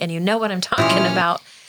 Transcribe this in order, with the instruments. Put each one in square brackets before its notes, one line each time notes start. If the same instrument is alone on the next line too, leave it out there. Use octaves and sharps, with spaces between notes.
[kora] A#2 E3 G4 [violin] C#4 F6 [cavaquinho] E4 D#5 C6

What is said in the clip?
And you know what I'm talking about.